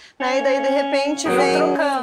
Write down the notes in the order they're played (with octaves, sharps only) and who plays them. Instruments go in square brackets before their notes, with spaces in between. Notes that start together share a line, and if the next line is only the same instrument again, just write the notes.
[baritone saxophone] C#4
[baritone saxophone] D#3 [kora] F#3 G#4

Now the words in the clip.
né? E daí, de repente, Iam vem trocando, o né?